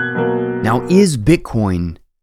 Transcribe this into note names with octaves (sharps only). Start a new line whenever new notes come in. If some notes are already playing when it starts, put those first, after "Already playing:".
Already playing: B2 A#3 F#6 G#6
B2 F#3 A#3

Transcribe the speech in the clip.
Now, is Bitcoin